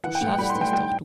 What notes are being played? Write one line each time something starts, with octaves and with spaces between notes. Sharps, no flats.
E3 F#5
G5
A2
F#5
G3 B5
C6
B1
G5
G3 G5